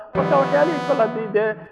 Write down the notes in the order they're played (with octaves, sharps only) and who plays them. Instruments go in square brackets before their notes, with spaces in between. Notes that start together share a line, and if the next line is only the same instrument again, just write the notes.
[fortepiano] G#1 G3 [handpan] D#3 F3 [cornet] B3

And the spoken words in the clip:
marka waxyaalihii kol haddii dee